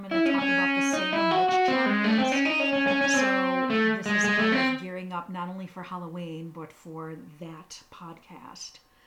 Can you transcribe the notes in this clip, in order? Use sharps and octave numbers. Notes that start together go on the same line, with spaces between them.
E4
C#4
C#4
D#4
E4
F#4
F#4
C4
G#3
A3
C4
C#4
D#4
C#4
C#4
C#4
C#4
C4
A3
G#3
G#3
A3
C4